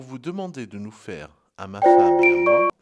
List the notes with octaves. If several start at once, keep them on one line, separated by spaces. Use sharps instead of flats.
F4 C5 D5 G5
F4 D7
D5 C#6